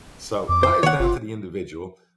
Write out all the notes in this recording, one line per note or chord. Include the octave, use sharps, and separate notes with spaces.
F2 D6
C5
D#3 C#5 F#5
G1 F4